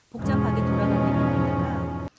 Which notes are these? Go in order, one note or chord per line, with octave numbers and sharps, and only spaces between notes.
E2 G#2 B2 F3 G#3 C#4